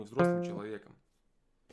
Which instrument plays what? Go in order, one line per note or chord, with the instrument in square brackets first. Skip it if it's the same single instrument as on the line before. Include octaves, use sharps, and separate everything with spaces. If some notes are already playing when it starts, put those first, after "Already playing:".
[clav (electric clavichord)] F3